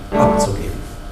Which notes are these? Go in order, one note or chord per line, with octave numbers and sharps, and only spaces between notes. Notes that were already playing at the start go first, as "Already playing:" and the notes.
G2 D3 A3 D4